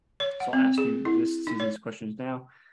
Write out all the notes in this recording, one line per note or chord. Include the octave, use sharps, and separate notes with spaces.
C#5
F#5
C4
G#4
E4
D#4
C#5